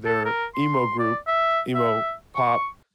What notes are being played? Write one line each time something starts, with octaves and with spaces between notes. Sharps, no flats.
A4
A#4
C6
D5
E5
E5
C#6